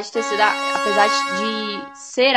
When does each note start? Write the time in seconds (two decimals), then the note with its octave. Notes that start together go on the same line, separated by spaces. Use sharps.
0.15 C#4 C#5